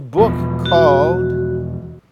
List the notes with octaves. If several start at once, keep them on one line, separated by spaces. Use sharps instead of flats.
E2 B2 F3
F#4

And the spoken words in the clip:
book called